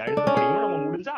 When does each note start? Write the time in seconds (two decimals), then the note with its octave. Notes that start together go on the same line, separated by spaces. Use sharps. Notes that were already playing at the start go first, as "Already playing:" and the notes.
0.07 A4
0.17 D4
0.27 C#4
0.37 G#4